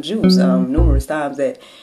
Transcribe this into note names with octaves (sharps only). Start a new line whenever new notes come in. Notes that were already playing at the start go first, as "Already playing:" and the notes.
F#3
A#1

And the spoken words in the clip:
Juice, um, numerous times that,